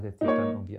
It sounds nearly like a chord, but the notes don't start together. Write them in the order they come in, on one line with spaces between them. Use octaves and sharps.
D#4 A#3 C#5